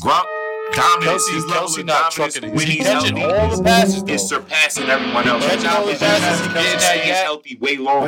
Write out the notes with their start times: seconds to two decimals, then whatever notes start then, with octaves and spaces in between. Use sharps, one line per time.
0.21 A4 D#5
0.66 D#6
2.43 D#4
2.55 D#3
2.80 C4
3.00 G#2
3.24 D#6
3.38 E2
3.53 F#3
3.65 F#3
3.78 G3
4.77 A3 B3 C4
6.01 G#2 E3 F3 D#4 C#5
6.30 B4
6.63 C5 D5 D#5